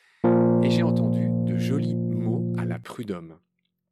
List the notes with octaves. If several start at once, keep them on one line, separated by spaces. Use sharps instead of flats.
A#2 F3